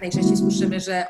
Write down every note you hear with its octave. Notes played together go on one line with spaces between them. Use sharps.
D3 G3 A3 B3 E4 F#4